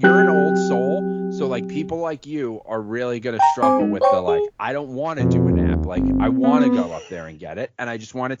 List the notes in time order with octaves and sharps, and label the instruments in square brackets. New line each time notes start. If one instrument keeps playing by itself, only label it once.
[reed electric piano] F#3 C4 G4 G5 F#6
[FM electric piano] G5 A#5
C4 C5 G#5 D6
G#3 D#4
C5 C#5 G5 C#6
G#4
[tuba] F2 [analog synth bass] B2
[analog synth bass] D#2
[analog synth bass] G1 [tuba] C4
[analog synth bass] B3